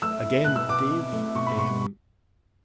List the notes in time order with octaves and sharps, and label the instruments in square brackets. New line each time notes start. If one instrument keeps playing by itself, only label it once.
[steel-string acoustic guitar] A3 [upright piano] E6
[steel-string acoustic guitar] E4
[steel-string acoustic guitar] B2 [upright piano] F#6
[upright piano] E6
[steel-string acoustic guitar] B2 [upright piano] D6
[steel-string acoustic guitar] E4
A3
[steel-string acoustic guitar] B2 [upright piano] C#6
[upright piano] B5
[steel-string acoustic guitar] B2 [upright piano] C#6